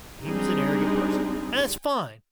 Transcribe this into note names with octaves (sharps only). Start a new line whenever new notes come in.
G3 G#3 C4 D4 D#4 G#4